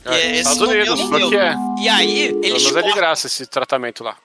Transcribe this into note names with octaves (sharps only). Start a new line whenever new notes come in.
B3 A4 F5
G#3 B3 G4 A#5 D6
G#3 B3 F#5 C6
D4 F4 G#4 A4